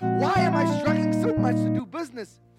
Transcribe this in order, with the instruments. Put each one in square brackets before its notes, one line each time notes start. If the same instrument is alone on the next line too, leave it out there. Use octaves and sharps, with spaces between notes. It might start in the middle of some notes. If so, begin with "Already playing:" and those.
Already playing: [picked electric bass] A#2 F3 G#3 C4 [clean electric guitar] F#4
[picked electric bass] A#2 F3 G#3 C4 [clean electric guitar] F#4
[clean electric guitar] E4
D4
[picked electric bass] A#2 G3 A#3 [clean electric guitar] D#4
[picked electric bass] A#2 G3 A#3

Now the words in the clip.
Why am I struggling so much to do business?